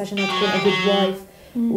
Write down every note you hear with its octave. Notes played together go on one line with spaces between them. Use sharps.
G4
F#3
G#3
G4
F#3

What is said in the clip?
عشانها تكون a good wife مم.